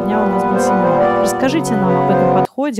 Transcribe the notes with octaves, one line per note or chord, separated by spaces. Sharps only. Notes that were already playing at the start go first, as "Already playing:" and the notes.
Already playing: A#2 G3 B3
B4
C5
B4
C5
D5
C#3 F#3 B3
B4
B4
C5